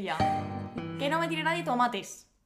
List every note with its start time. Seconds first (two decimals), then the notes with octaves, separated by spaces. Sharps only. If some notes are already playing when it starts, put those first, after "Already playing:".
0.20 G2 A#2 D3 D#5 G5
0.77 E3